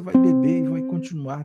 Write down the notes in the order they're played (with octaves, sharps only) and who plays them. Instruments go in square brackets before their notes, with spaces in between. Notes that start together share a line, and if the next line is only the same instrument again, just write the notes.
[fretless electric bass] C4